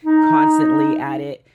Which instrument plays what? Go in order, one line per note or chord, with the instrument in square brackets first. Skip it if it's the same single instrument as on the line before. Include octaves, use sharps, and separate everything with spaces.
[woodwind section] D#4